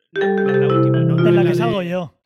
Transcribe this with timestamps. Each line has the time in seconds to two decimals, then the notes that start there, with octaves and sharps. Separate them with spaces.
0.16 G4
0.21 G3 A4
0.38 G4
0.46 C3 A4
0.54 G4
0.70 C3 E4
0.94 E3
1.18 B2 F4